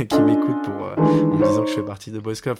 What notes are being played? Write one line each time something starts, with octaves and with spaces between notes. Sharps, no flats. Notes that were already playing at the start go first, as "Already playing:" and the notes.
C#4 D4 F4 A4 D#5 G#5
D#3 E3 G#3 A3 D4
D#4 C5 C#5